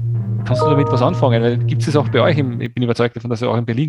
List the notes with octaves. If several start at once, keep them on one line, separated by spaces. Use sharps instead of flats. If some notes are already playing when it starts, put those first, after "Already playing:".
Already playing: A#2
A2 G3
A2
C#4
A2
A#2 C#4
A#2
C4
B3
A#2 C4
A2
A2
F#3
A2
B2